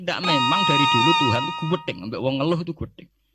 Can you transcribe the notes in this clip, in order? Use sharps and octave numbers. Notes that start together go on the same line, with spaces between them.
A#5 D#6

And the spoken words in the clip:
Tidak memang dari dulu Tuhan itu gubedeng. Sampai wong ngeluh itu gubedeng.